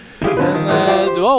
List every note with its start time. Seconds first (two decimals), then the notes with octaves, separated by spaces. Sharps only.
0.24 E4 F4 G4 G#4 F5
0.37 G#1 D3 C#4 B4
0.52 D#3 F3
0.68 A#1 G#2 E3 G#3
0.87 F4 F#4 C5 D5 E5 G5
1.03 G4 C5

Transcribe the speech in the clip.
Men uh, du har